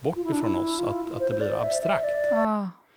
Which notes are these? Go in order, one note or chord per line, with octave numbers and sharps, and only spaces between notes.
F4
E4
D4
E4
F4
C5
C5
D5
E5
E5
D5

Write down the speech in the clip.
bort ifrån oss att, att det blir abstrakt. Ja.